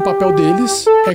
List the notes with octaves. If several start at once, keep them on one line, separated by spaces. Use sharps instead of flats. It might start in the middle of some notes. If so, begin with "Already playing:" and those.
Already playing: G4
A4